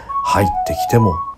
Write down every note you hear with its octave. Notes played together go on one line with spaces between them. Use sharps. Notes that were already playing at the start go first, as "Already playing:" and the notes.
C#6
B5
G#5
F#5
E5
F#5
G#5
B5
C#6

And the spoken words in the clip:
入ってきても